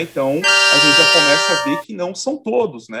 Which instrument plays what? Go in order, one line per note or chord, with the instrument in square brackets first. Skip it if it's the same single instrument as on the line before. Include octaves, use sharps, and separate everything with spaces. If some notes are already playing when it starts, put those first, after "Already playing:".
[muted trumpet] G4 [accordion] D5 A#5 [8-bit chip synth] F6 G6 [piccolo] F7